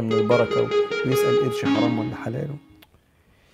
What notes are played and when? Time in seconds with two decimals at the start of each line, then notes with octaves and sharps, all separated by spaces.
0.11 G#4
0.31 A#4
0.51 G#4
0.71 G#4
0.91 A#4
1.12 G#4
1.66 C#4
1.75 D#4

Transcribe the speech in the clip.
من البركة ويسأل قرش حرام ولا حلال.